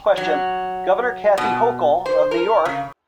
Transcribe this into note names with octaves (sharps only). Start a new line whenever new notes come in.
F#3
B2
C5
A#4
C#3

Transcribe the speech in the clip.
question. Governor Kathy Hochul of New York,